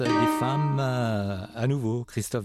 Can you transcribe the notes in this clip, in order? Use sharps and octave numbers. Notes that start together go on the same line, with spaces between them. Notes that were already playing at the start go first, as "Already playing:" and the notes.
D#4 G4